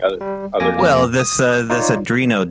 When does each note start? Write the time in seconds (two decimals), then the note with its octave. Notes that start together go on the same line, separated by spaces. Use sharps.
0.21 G3
0.60 F2 A#3 G#5 D6 A#6
1.19 D#6
1.70 D#4 F4 C#5 D5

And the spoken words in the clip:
other others. Well, this uh, this adreno